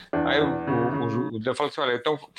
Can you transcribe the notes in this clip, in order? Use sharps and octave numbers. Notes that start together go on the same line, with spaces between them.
E2 D4
E2
C#3
C#3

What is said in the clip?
Aí o, o, o, eu falo assim: olha, então,